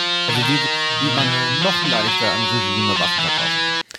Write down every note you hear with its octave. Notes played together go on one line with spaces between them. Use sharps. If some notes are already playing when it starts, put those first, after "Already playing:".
Already playing: F3
D#3
D3
D#3
E3
F3
F3
F#3
F3
E3
D#3
E3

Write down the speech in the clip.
Also wie, wie Ja. man noch leichter an Regime Waffen verkaufen kann.